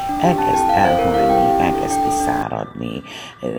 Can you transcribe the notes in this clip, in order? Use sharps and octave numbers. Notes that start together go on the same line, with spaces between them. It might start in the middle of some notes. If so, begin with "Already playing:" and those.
Already playing: G5
D4
G4
C4 A5
E4 A4 G5
C4 F5
E4 A4 C5
C4 A#4
E4 G4 F5
C4 G5
E4 G4
D4
A4
D4 G5
A4
D4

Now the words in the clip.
elkezd elhalni, elkezd kiszáradni,